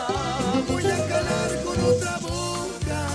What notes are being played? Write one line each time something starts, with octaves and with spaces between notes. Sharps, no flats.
G4
E4
G2 F#3 A3 C4
C4
C4
B2 A3 G4
D#5
D#5
A2 E3 A3 D#5
A2 F#3 B3